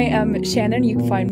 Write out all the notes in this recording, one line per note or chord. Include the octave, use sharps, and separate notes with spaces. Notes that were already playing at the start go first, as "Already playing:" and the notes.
Already playing: D#2 C#3 B3
F#3
F#3
A#2
B3
A#2